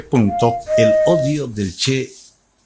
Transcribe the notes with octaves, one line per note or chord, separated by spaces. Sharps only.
F5
D#5